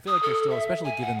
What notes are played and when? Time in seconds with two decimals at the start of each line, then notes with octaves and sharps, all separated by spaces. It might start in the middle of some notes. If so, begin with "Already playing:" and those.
0.07 D#6
0.23 A4
0.50 E5
0.84 G#5
1.01 F#5